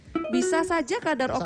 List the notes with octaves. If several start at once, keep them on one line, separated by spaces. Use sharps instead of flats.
E4
D#5
F4
F#4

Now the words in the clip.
bisa saja kadar Bisa.